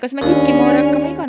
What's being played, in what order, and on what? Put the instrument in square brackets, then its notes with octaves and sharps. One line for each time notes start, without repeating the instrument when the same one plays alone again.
[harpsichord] D#2 D#6 [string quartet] C#4 [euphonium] D4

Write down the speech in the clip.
kas me Kikimoori hakkame iga